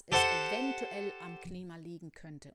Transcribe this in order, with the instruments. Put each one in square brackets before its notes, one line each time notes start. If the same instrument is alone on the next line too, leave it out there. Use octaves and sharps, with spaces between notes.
[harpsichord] G4 A4 C5 F#5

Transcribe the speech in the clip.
es eventuell am Klima liegen könnte.